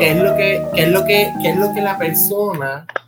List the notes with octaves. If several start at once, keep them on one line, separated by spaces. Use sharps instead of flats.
D#2 D#3 F#3 D#5
E5
D#5
D5
D#2 D#3 F#3 D#5
E5
G#5
G#2 D#3 F#3 G5
A5
G#5
G5
G#2 D#3 F#3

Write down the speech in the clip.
¿Qué es lo que, qué es lo que, qué es lo que la persona,